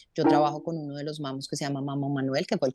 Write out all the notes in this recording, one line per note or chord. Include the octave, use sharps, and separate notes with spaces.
D4 E4 A#4 G5 A#5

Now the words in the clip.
Yo trabajo con uno de los mamos que se llama Mamo Manuel, que fue el